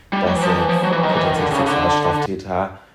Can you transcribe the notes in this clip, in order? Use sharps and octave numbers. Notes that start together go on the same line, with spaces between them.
G3
F#3
E3
F3
E3
F3
F#3
E3
D#3
F3
E3
D#3
D3
C#3
D3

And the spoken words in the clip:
dass jetzt potenzielle Sexualstraftäter